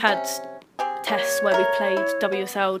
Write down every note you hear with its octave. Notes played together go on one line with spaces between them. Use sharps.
C3 C#4
C4 G4 G#4
G3 A#3 C#5
A3 A#4
E4
B3